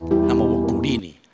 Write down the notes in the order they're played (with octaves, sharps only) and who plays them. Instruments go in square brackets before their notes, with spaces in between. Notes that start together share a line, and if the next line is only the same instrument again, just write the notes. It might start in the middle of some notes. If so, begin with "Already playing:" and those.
Already playing: [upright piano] E2
[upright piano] G3 [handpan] E4 G4
[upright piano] B2
A#3